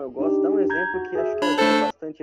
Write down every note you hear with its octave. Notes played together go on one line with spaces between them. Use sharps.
D4 D#4 G4
A#5 G6 G#6
F#4
G#4 E5
D4 C#5 A5 B5
A3 D4 A4 C5